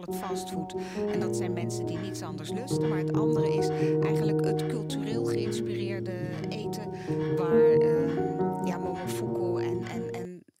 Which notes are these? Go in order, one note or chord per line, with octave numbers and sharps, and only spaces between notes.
F#3
F#3
F#3
F#3
G#3
A#2
F#4
A#2
D#4
F#4
F#3
F#3
D#3
D#3
D#3
D#3
F#4
D#3
D#3
D#3
F#4
F#4
C#4
A#2
G#3
A#2
G#3
G#3
D#3
F#3
F#3
F#4
D#3
D#3
A#3
D#3
C#4
F#4
F#3
F#3
F#4
A#2
A#2
F#4
F#3
A#3